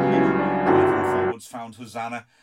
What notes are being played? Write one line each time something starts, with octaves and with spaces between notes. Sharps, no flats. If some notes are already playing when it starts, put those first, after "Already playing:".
Already playing: C#2 C#3 F#3 G3 B3
C#4 E4
D4 F#4
G1 F#2 D3 F#3 E4 G4
D4 F#4